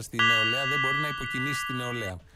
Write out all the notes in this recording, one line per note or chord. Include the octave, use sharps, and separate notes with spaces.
D6 F#6 G#6 B6 F7 G7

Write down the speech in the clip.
στη νεολαία, δεν μπορεί να υποκινήσει τη νεολαία.